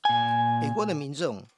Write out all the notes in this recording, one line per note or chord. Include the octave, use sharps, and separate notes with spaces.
A#2 G#5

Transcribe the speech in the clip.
北国的民众。